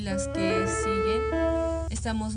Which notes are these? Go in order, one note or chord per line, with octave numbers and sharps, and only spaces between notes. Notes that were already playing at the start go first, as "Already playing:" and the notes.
C#4
E4
A4
A4
A4
E4